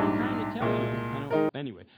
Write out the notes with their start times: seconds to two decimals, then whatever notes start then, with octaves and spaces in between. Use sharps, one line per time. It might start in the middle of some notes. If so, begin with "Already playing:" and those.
Already playing: A#1 G#2 G3 D4
0.60 C2 A#2 G#3
1.31 D#3 G#3 D#4 A#4